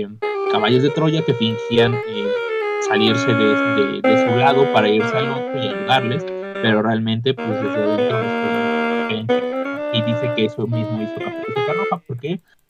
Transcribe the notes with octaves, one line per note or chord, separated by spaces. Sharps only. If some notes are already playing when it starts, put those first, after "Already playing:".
G#4
G4
G4
G#4
A4
A#4
A4
A#4
G4
G#4
A4
A#4
B4
A#4
A4
G#4
G4
C#4
C4
B3
A#3
A3
A#3
B3
C4
G3
G3
F#3
G3
G3
G#3
A#3
C4
C#4
D4
D#4
B3
A3
A#3
B3
B3
C4
C#4
D4
D#4
E4
F4
E4
A4
G#4
A4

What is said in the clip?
caballos de Troya que fingían eh, salirse de, su lado para irse al otro y ayudarles, pero realmente pues desde adentro los querían, querían chingar. Y dice que eso mismo hizo Caperucita Roja porque